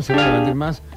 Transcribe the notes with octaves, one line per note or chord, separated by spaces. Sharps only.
D4 G4 G#4 F5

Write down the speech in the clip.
se van a vender más